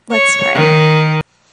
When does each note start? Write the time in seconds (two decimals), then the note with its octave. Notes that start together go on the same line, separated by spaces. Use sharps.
0.11 C#5
0.55 D#3